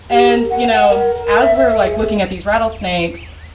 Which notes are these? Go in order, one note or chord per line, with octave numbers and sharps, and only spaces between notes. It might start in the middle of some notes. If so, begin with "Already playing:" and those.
G4
A#4
F#5
F#5
A#4
A#4
E5
E5
G#4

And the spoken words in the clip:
and you know as we're like looking at these rattlesnakes